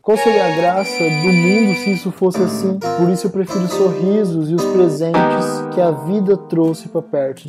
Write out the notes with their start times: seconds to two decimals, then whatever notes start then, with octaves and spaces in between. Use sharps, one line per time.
0.13 A#4 C#5 G#5 A#5
0.78 B3 D7
2.34 A1 D2 G#2 D6
2.81 C4 F4 A#4
3.47 D4 E4 C5 C6
3.70 F3 G3 D#4 C5 B5 D#6
4.58 G3 B3 D#4 C5
5.14 D#3 G#3 A#3 B3 G4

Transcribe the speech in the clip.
Qual seria a graça do mundo se isso fosse assim? Por isso eu prefiro os sorrisos e os presentes que a vida trouxe para perto